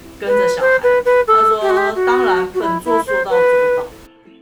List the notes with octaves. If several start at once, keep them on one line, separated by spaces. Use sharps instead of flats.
B4
C5
B4
B4
A4
G4
F#4
G4
F#4
F#4
E4
E4
C5
B4